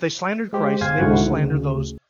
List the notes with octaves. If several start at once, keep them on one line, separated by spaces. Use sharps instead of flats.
G#3 G4 C5
G1 C5 F5 G#5 G#6
C2 G#2 D3 E4 F#4 F#5
D2 C#3